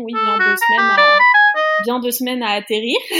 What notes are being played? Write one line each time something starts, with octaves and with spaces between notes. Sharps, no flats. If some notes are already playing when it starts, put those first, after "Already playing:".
A4
F#4
A#5
G4
D5
B5
G#5
D#5